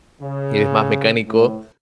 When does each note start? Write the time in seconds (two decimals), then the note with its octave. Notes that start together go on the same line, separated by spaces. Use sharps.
0.21 C#3
1.27 A2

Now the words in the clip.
Y es más mecánico